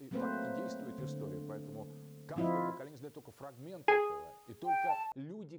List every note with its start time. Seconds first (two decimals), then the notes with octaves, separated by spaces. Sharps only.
0.11 F#3 A3 A#3 C4 B4 C5
0.98 D3
2.36 F3 C4 E4 F4 D#5
3.88 G#4
4.66 G5
4.89 A5